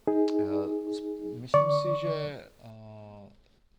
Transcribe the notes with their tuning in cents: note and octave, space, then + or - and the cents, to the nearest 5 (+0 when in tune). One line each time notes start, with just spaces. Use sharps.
D#4 +20 G#4 +0
D3 +0 D5 -20 C#6 +0